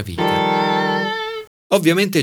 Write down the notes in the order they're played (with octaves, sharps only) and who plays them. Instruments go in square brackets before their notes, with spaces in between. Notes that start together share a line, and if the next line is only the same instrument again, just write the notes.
[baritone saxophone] D#3 [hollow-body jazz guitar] F3 G3 [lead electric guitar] A4